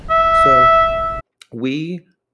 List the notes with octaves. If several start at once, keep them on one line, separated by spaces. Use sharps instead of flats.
E5